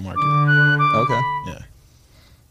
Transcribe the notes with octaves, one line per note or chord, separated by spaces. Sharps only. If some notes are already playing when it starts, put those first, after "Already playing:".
D3 D6
F#6
D6
B5